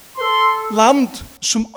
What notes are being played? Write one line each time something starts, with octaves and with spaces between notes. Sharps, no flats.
A4 C5 C6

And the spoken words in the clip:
land som